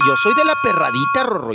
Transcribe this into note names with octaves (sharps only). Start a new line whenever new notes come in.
C#6 F6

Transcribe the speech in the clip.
Yo soy de la perradita, Rorro.